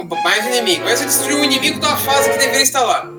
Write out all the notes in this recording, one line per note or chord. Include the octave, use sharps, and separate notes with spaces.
G#5
F#4 C#5
C#4 E4 F#4 G4 A#4
C4 G#4
G1 C#2
A4 A#4 C#5 D#5 F5 F#5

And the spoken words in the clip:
mais inimigo. Aí você destruiu o inimigo da fase que deveria estar lá.